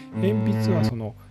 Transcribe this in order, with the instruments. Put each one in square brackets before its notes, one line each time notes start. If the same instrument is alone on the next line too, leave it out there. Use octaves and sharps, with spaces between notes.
[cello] A2